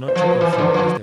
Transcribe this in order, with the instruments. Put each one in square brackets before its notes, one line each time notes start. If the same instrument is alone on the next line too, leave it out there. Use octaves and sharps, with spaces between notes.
[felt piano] C5
[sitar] F3
[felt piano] B4
[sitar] E3 [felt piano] C5
[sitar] E3
D3
[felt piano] B4
[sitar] F3